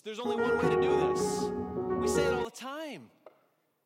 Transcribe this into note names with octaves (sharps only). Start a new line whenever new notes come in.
A#3 G#4
A#4
E2
G#4
D#3 F#4
F#4
C#4
G#4
F#3 F#4
B1 G#4
B2 G#4
B1
F#3
F#4
D#2
G#4
D#3 A#4